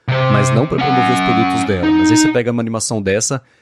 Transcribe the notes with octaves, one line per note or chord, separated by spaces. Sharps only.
C3 C5
C#4 F#5
D#4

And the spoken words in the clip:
mas não para promover os produtos dela. Mas aí você pega uma animação dessa